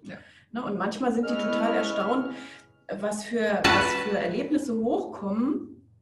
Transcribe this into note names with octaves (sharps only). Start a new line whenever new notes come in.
G#3 B3 C#4 E4 D#5 F6
F#4 B4 A5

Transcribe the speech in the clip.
Ja. Ne? Und manchmal sind die total erstaunt, was für, was für Erlebnisse hochkommen.